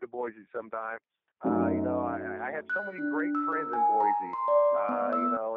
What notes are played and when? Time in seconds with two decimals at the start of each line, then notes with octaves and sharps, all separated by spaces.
1.44 F#2 F#3 A3 D#4
2.70 F#6
2.98 D4
3.35 E6
3.52 A#4
3.73 G#5
4.00 A#5
4.33 C6
4.48 D5
4.89 B3
5.13 E6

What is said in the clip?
to Boise sometime. Uh, you know, I, I had so many great friends in Boise. Uh, you know,